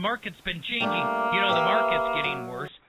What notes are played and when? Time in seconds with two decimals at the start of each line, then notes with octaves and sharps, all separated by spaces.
0.80 G3 A3 A#3 D4
1.49 G4 B4 E5
2.24 F#3